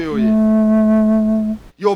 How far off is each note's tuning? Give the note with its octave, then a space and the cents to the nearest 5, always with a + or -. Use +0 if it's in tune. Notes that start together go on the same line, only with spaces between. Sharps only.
A3 -20